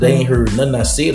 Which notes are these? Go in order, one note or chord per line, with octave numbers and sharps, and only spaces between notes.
E3